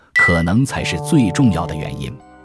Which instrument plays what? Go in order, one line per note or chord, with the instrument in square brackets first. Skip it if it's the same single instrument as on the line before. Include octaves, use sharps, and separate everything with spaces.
[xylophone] B6
[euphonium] D3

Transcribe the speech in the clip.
可能才是最重要的原因。